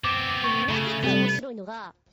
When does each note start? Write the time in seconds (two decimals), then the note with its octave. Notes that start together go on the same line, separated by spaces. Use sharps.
0.04 B3 C4 D6
0.44 C#6
0.69 C#3 A3
1.03 C3 G3 B3